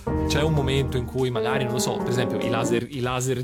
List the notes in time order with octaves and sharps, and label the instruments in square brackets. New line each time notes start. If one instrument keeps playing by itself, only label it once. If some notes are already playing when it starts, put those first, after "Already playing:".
[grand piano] F1 D#2 D#3 [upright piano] A#3
[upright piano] A3
G#3
A3
G3
F#3
C#4
C4
C#4
[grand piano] A#2 F3 [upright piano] D4